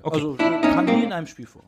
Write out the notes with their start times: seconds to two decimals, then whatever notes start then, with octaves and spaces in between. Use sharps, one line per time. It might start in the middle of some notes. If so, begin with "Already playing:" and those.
0.39 D4 E4
0.63 C#4 D#4
0.87 A#3 C4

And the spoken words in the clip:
Okay. Also äh, kam nie in einem Spiel vor.